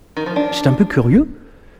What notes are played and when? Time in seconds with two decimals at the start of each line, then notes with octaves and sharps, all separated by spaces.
0.17 D#3
0.26 F3
0.36 D4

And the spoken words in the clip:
c'est un peu curieux,